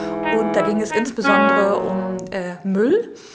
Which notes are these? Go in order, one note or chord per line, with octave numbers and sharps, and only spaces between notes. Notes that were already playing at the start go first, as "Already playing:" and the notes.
Already playing: G#2 E3
D#4
E4
D#4
A#2 F#3 C#4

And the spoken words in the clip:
Und da ging es insbesondere um äh, Müll